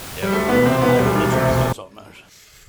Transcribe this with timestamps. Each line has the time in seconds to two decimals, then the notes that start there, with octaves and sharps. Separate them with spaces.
0.22 G3
0.32 D2 A3
0.48 E1 B3
0.65 C3 C4
0.82 E1 B3
0.98 D2 G3
1.15 E1
1.32 C3 A3